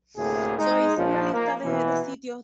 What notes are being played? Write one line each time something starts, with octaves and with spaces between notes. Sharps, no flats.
D2 A2 C3 A#3 G#4
G#3 D#4
A#1 F3
A#3
B2 E3